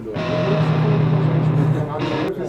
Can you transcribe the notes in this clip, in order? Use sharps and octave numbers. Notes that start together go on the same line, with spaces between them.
B2 E3 D#5
B2 D3 D#3 G3
D3 C#4 D#4 A#4